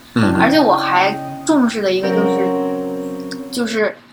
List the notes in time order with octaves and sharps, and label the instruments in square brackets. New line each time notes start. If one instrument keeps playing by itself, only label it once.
[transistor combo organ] C#3 D#5 [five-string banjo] D4 [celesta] E4 [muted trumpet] G5
[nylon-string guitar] C#3 F#3 C4 A#4 C#5